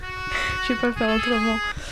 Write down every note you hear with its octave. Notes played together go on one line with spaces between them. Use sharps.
F#4
G#4
A4
G#4
G#4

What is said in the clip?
Je sais pas faire autrement.